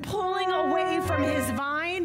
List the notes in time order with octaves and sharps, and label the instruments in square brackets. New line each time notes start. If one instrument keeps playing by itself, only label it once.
[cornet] F#4
[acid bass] F#2 [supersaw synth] C5 D#5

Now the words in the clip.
pulling away from his vine,